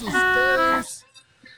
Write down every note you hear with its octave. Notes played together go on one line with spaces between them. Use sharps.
F#4
E4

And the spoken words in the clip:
ustedes?